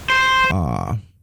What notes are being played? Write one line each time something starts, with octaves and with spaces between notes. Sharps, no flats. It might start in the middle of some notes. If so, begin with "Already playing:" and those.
C5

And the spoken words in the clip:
Uh,